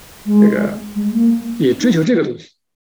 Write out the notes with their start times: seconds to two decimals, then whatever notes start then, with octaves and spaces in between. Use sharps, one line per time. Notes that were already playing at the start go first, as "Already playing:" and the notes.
0.26 G#3
0.95 G#3
1.12 A#3
1.64 C4
1.81 D#4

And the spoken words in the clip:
这个也追求这个东西，